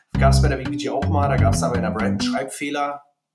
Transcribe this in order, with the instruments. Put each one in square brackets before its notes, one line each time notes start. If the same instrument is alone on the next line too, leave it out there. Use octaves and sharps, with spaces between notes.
[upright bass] C2
F4
D4
F#2
C#2
F#1
E2
F2
G2
B3